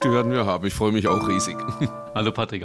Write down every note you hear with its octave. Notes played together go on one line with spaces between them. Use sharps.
D#4 C#5 C6
C2 A2 D5 D6